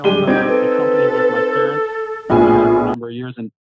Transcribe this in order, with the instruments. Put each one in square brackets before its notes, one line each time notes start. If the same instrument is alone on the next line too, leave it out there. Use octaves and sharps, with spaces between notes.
[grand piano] D1 D#7 G7 [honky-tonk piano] G3 G#3 G4
[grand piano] C4 D#4 [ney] G4 [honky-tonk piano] G#6 D7
[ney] A4 [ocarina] B4
[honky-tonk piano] A#1 A2 G#5 [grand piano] B3 D4 G#4 [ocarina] F4